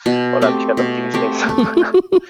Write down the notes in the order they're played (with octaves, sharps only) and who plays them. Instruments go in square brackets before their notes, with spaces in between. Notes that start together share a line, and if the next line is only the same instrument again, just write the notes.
[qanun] B2
A3 C4 G4
B2
A3 C4 G4
A3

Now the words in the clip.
hola, pixkat optimista izan.